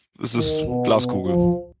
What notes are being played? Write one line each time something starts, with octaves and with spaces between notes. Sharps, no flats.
D#3
B2
B2
F3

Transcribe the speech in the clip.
ist es Glaskugel.